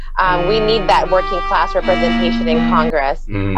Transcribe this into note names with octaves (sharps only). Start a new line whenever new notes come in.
D#3 F#3
G4
A#2 A#3 E4
E3 A#3